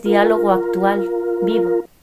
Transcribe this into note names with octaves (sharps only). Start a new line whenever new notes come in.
F4 A#4